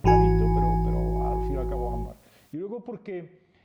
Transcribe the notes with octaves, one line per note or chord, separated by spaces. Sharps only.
G#1 E3 F#4 G#5